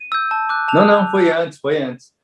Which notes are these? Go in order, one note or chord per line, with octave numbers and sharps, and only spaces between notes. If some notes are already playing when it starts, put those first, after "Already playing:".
Already playing: D#7
E6 G6
A5
D6 F#6
A5 F7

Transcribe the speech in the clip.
Não, não, foi antes, foi antes.